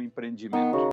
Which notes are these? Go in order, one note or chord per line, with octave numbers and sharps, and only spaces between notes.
D#3 B3
C#3 F#4